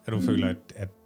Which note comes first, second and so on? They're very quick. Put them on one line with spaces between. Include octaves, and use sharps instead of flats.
F#3 C4 B3 D#4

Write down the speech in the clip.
At du føler, at, at,